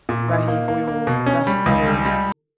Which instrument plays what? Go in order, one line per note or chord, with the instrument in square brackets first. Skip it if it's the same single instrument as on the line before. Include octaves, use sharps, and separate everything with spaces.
[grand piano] A#2
D#4
A#3
A#3
A#3
B2
C#4
G3
C#2
G3
G3